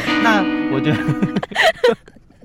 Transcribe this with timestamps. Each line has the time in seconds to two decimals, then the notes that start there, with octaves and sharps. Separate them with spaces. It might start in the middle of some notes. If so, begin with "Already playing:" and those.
0.07 B3 D4 D#4